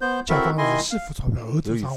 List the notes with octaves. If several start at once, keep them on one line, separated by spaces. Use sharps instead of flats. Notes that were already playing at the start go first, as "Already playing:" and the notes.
B3 C5 G6
C4 E4 F#4 A4 A#4 E5
D#3 E4 D#5 G#5 C6
F5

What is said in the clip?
甲方是先付钞票后有做生活。